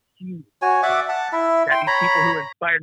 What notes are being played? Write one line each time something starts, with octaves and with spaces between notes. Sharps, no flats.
F#4 C#5 G#5
D5 E5 F#5 D6
F#5 A5
E4 E5
G5 C6
C#5 A#5 B5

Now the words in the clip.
huge. Like that these people who inspired